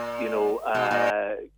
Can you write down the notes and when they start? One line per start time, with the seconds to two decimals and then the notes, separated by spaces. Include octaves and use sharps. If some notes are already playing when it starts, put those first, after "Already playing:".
Already playing: A#2
0.75 B2
0.91 A#2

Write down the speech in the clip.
you know, uh,